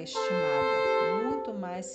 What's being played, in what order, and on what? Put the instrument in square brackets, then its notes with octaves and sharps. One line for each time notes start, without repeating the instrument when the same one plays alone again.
[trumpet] A4 [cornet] C5